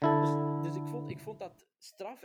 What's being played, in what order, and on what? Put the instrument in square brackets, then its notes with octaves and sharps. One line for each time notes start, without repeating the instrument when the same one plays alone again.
[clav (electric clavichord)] D3 E4 A4